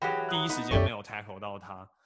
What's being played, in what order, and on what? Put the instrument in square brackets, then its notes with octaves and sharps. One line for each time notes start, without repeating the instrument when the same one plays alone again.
[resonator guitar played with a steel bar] E3 F#3 G4 [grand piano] G#4 G5
[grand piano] A#5 D#6 F#6
[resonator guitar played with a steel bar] B3 [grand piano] D#4
[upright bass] F#2 F4 [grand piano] E4 D5 [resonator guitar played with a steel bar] G4 A4 C#5